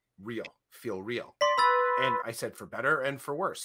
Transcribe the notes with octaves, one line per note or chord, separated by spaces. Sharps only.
D5 C6 B6
B4 B5 E6 A6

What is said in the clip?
real, feel real. And I said for better and for worse.